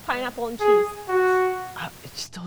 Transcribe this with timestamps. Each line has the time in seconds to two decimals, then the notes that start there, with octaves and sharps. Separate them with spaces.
0.60 G#4
1.09 F#4